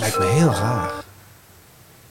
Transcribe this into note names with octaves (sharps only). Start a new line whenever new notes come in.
C4 A#4
D4 D5